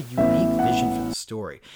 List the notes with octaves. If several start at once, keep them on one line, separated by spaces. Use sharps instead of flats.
A1 A2 E3 B3 E5
F#5